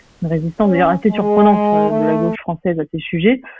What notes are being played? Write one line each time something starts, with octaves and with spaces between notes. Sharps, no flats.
C#4
G#3
A3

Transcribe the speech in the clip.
une résistance d'ailleurs assez surprenante de la gauche française à ces sujets.